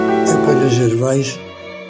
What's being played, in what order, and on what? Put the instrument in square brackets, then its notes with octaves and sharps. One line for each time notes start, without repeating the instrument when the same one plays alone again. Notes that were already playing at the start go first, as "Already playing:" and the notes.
Already playing: [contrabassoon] A2 [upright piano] F#4
[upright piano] G4
F#4
F#4